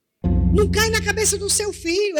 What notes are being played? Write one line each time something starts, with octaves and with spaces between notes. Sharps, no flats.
B1 F2 F3